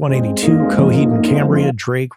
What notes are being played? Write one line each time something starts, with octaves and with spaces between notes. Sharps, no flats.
G#3 C4
A#3 D#4
G#3 C4
F3 A#3
A#3 D#4
A#3 D#4
G#3 C4
F3 A#3
F4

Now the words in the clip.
182, Coheed and Cambria, Drake,